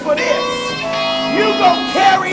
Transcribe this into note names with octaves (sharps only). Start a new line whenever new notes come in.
B4 C5
E4 E5 A5
C4 G#4